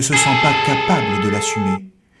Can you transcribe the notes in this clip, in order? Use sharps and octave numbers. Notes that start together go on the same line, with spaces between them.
G#4 A4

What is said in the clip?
se sent pas capable de l'assumer.